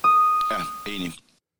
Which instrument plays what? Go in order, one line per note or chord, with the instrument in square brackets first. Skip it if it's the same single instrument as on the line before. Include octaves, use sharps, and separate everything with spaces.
[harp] D#6